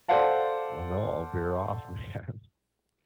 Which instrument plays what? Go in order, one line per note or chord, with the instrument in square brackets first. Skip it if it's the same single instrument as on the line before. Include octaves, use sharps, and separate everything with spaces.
[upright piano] A4 C5 D5 F5 F#5 A5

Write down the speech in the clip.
I don't know. I'll veer off, man.